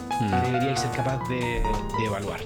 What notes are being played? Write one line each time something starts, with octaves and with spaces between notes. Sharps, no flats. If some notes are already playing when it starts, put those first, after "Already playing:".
Already playing: B3
G#5
B2 F#5
F5
A#2 F#5
G#5
F3 B5
A#5
G#3 A#5
B5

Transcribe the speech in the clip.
que mm. deberíais ser capaz de, de evaluar.